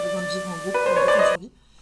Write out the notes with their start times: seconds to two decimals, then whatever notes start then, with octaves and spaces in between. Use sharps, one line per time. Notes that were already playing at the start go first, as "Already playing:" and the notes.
Already playing: D5
0.74 B4
0.86 C5
0.96 C#5
1.08 D5
1.19 D#5